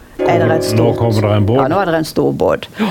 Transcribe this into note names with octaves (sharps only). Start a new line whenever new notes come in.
D4 E4 F#4 C5 D5 D#5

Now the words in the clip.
er det et stort nå kommer det en båt. Ja, nå er det en stor båt.